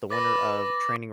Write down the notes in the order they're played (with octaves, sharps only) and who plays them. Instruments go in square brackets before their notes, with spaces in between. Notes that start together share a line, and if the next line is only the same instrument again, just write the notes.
[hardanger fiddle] B4 [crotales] D6 A6 A#6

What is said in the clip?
the winner of Training